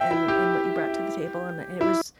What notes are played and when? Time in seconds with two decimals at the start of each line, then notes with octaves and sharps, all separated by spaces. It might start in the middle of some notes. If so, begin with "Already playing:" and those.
Already playing: E5 G5
0.11 E4
0.28 G4
1.81 E4